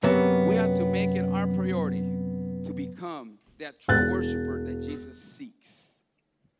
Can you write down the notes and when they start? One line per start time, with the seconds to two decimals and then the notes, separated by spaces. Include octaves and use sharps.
0.03 F#2 C3 F#3 A#3 B3 E5
3.88 E1 F#6 A6